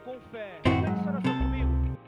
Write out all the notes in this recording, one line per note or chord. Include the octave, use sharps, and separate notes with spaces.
F#2 A2 D#3 C4 E4 F#4
G#2 F#3
C3 A4
B1
C#2